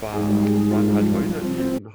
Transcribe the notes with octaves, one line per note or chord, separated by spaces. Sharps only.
G#2 G#4
G3
G#4
G#4
F4
G3
F3
F4
F3
C4
C4